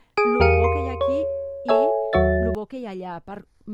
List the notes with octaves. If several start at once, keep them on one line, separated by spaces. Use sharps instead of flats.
G#4 G#5 D#6 D7
E2 G4 A#4 F5 C#7 D#7
C6
C#5
A4 C#5 E5 G#5
D#2 F#3 F#4 C#5 E5 A6